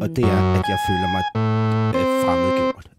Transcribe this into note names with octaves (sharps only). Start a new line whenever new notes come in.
F#2
G#5
A2
C4